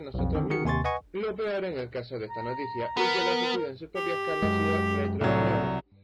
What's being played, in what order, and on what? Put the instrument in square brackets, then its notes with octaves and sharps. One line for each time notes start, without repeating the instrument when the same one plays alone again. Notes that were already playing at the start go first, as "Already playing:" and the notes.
[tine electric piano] B1 F2
D3 D#3 C4
D#3 F#4 G#4 A#4 C#7
D#2 C3 G#5 C6 C#6 A6
B4 D#5 F#5 G#5 C#6
[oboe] A#5
[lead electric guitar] B3 [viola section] A#4
[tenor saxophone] G4
[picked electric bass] F#2 G#3
[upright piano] C2 F#3 [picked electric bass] A2 [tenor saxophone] D3